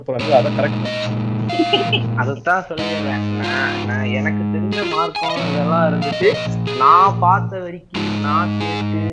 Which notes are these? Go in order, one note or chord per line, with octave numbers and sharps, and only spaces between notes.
A#2 G#3 D#4 C#5
D#5
F5
G#2 G#3 D#4 D#5
F4
G#4
F4
G#4
G#5
F5
D#5
A#2 F3 G#3 C#4 C#5
F5
D#5
C#5
D#5
G#4
G#2 G#3 D#4 F4
G#4